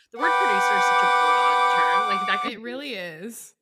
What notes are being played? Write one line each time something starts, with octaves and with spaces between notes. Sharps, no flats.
B4 F#5 G5 D6